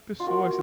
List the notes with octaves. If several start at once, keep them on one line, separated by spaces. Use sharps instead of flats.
F4
A#3 F#4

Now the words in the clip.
pessoa. Você